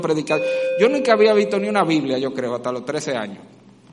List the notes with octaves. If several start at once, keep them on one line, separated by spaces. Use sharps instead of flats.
C5 D#7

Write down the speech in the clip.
predicado. Yo nunca había visto ni una Biblia, yo creo, hasta los 13 años,